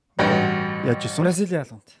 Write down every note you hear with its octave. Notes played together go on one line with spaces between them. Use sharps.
A1 G2 F#4 G5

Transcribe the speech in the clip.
одоо яаж исэн? Бразилийн ялганд.